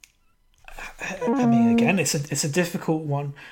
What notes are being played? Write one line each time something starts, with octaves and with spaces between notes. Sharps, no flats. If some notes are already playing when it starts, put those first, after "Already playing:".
B4
A#3
C#4
B3
A#3